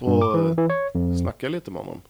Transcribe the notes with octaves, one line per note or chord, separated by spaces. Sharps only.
G2
D6
E3
E3
C#5
F2